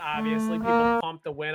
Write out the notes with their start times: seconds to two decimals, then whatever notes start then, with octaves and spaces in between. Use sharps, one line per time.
0.15 A3
0.64 A#3